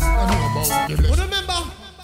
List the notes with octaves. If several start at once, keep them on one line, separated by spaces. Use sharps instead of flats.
E4 F#5
A#3
B5
C#4 E5 A5 C#6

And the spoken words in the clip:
No know about the You remember?